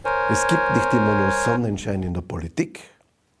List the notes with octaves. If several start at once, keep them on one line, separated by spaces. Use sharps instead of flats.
A#4 C5 C#5 G#5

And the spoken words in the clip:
es gibt nicht immer nur Sonnenschein in der Politik,